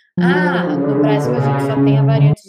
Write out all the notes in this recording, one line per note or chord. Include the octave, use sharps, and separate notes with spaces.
F3
F#3
F3
F3
D3
C#3
D3
C#3
D3
B2
C#3
C#3
C#3
D3